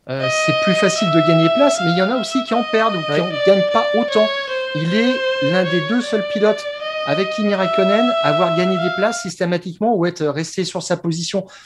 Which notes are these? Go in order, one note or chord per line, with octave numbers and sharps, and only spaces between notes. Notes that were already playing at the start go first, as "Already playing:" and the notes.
D#5
E5
F5
E5
D#5
D5
D5
C#5
C5
C5
C#5
D5
D#5
E5
F5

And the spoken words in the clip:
c'est plus facile de gagner des places, mais il y en a aussi qui en perdent ou qui ne gagnent pas autant. Il est l'un des deux seuls pilotes avec Kimi Raikkonen, avoir gagné des places systématiquement ou être resté sur sa position